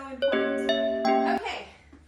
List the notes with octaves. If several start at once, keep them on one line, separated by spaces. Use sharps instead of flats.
C#5
A#3 C#4 G4 D#5
E5
A#3 C#4 G4 G5